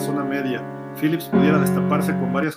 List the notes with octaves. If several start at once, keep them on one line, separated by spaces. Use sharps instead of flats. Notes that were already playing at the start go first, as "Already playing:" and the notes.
Already playing: C#3 G#3 D4 F#4
F#2 C#3 F#3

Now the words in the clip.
zona media. Phillips pudiera destaparse con varias